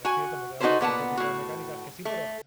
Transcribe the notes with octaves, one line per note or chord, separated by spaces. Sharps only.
F#4 G#5
D#4 F#4 G#4 A4 B4 C5
A#2 B3 F#5 A5
A2 F#4
A3